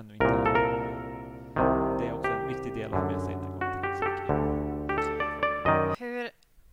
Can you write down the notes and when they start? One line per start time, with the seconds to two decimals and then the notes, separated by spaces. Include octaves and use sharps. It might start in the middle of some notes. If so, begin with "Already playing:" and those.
0.20 C2 A#2 A#4
0.46 A4
0.55 A#4
1.56 C2 C3 D#3
2.24 G4
2.93 F#2 D3
3.61 F#4
3.83 G4
4.02 A4
4.06 G4
4.29 D2 D3
4.89 G4
4.98 A4
5.20 D5
5.43 D5
5.65 F#2 D#3 D#5